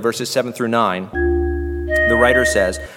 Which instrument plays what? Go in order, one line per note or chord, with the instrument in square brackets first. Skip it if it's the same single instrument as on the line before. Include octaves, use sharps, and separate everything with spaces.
[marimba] D2 F4 G#6
[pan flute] D#5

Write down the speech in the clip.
verses 7 through 9. The writer says,